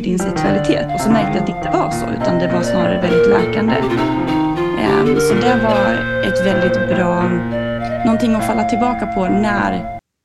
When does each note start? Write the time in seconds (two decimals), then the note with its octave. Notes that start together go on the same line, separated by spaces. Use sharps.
0.20 G3
0.28 F3
0.36 D#3
0.44 D3 D5
0.88 F5
0.99 C3
1.10 D3 F5
1.21 D#3
1.32 F3
1.62 D#3
1.91 A#2
2.20 C3 D#5
2.50 A#2
2.59 C5
2.65 D5
2.79 A2
3.02 A2 C5
3.09 A#2 A#4
3.32 A2
3.38 A#2 A4
3.68 C3
3.73 A4
3.81 G4
3.89 A#2 F4
3.97 C3 D#4
4.17 F3
4.27 D#3 D#4
4.56 F3 F4
4.85 D3 G4
5.05 A4
5.15 A#4
5.30 A#2
5.36 A#4
5.45 C5
5.69 D5
5.74 C5
6.51 A2
6.62 A#2
6.92 A2
7.21 A#2
7.51 D5
7.80 F5
7.89 D#5
7.99 F5
8.09 D#5
8.29 D#5
8.39 A2 F5
9.27 A#2
9.48 A#2
9.57 A2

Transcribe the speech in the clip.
din mm. sexualitet. Och så märkte jag att det mm. inte var så, utan det var snarare väldigt läkande. Um, så det var ett väldigt bra, någonting att falla tillbaka på när